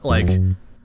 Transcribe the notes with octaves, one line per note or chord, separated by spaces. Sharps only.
E2
F#2
F2
F#2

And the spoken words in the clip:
like